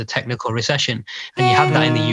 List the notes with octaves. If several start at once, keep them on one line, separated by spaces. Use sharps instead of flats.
F#4
D#3